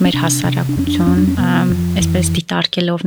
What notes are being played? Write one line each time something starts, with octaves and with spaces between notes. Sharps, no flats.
C#4
C3 D4
C3
D4
F2 C#4
D4
F2 C#4
D4
C#4
C3 B3
F2 F3
F2 E3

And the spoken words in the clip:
մեր հասարակություն, այսպես դիտարկելով